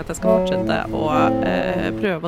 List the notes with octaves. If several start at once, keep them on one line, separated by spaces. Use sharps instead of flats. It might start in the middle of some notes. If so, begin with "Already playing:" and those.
F#3 A3
A2
A3
A2
A2 C4
F#3
A2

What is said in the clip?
at jeg skal fortsette å uh, prøve